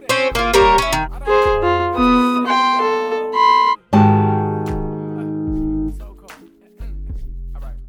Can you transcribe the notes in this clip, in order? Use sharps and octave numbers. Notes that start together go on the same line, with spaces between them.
C4 C#4 C5
A#3 F4
G3 A#3 A#4 C#5
C#4 E4
D#3
G#4 C5
F4
B3 D#6
G5 C6
A4
B5 C6
G#2 D#3 F#4 G4 A5